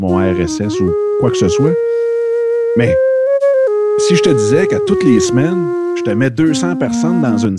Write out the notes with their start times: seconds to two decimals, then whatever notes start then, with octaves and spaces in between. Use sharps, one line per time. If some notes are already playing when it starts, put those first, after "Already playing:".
0.08 F4
0.47 D#4
0.62 D#4
0.74 F#4
0.88 G#4
1.28 F#4
1.48 G#4
1.67 A#4
2.87 C5
3.27 C#5
3.41 C#5
3.54 C5
3.67 G#4
4.87 F#4
5.26 F4
6.46 C4
6.86 A#3
7.26 A#3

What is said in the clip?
mon RSS ou quoi que ce soit. Mais, si je te disais qu'à toutes les semaines, je te mets 200 personnes dans une